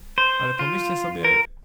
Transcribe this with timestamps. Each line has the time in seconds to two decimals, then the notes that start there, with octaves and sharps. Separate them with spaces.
0.18 C5
0.59 F4
1.25 A#4